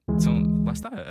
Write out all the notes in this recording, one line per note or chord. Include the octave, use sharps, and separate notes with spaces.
D2 E3 G#3